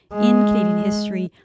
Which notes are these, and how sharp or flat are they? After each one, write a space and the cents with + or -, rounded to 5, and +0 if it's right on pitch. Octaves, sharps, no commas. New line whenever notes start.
G#3 +5